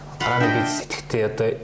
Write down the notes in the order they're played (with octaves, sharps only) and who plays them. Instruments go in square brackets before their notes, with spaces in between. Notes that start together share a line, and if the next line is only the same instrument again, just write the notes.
[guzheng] F4 F5 F#5 [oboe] B5
[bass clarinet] D4 [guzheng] D#5 E5 [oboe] G5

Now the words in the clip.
гарааны бизнес идэхтэй одоо